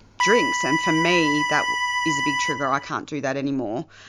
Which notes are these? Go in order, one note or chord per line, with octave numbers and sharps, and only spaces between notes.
B5 B6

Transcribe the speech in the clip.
drinks, and for me, that is a big trigger. I can't do that anymore.